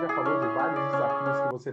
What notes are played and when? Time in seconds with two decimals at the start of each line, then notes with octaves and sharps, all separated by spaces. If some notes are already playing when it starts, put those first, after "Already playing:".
Already playing: E4 D5
0.09 G#4
0.26 C#4
0.42 G#4
0.59 C#4
0.76 D5
0.93 C#4
1.10 G#4
1.26 C#4